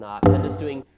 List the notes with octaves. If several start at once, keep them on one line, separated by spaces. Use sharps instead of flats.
A#1 G2